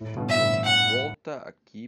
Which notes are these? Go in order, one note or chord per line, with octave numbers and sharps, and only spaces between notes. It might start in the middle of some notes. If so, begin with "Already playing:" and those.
Already playing: A2
G2 B2
E5
A2
G2 B2
F#5